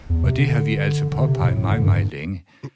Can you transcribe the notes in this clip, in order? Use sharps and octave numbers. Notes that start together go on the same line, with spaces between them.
E2
C3
D3
D3
C3
A2
A2
D3
G2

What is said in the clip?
Og det har vi altså påpeget meget, meget længe.